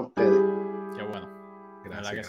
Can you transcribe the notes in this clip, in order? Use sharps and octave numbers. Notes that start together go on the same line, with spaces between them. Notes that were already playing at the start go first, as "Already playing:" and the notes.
G3 E4 G4 G#4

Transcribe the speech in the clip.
ustedes. Qué bueno. Gracias,